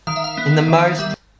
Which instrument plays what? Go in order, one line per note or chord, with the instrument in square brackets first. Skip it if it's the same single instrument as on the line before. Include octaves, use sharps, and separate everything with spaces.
[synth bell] D#3 F5
E5
F5
B3
D#3
G3 E5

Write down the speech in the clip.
In the most